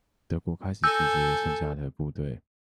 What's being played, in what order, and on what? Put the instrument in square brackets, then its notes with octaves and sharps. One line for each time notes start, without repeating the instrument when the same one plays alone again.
[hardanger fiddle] A4 G#5 [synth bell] E6 G6